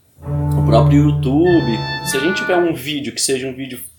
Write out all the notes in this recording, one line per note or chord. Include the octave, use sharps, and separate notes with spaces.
E2 D3
C#2 E3 A5
G#3 D4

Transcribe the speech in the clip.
o próprio YouTube. Se a gente tiver um vídeo que seja um vídeo